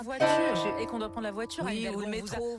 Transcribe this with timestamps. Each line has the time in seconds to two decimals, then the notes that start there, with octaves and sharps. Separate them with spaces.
0.20 D4 E4 C5 D#5 F#5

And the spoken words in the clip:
La voiture, je... Et qu'on doit prendre la voiture. Oui, ou le métro, vous, a...